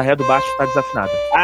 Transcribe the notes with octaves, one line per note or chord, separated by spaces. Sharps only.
C5
C5
D5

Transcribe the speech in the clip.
ré do baixo tá desafinada. Aí